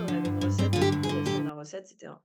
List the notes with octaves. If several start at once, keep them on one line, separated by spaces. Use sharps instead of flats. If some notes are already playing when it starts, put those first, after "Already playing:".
Already playing: F3
D3
G2
G2
G2 C4
D3 F4
G4
G2
G#4
D3
A#2 G4